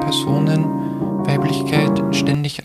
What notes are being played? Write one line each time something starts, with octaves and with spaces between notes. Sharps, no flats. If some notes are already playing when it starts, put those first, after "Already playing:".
Already playing: C#3 D#4 F4
E3 G3 A#3 C#4
C#3 D#4
E4
E3 G3 A#3 C#4 D#4 F4
E4 F#4
C#3 F4 G4
E3 G3 A#3 C#4
C#3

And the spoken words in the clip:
Personen Weiblichkeit ständig